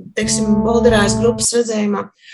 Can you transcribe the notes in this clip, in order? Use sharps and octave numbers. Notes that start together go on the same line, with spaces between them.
C#2 A3
A#2 C#3